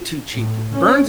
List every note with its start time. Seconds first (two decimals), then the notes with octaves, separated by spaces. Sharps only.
0.30 A2
0.73 C#4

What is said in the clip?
too cheap. Burnes